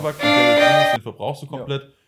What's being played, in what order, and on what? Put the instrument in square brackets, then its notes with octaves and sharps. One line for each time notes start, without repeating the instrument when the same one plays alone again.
[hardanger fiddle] D4 F5
D#5 G5